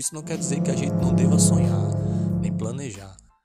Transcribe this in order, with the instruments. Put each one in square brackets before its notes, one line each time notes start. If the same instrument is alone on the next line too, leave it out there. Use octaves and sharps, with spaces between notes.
[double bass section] G#2 D3 E3 F3 G#3